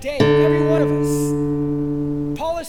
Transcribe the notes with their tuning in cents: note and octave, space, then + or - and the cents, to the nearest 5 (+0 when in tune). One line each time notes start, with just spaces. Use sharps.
D3 -15 D4 +45